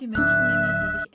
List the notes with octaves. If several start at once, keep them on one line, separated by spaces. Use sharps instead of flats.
D1 D4 E5 E6 F#6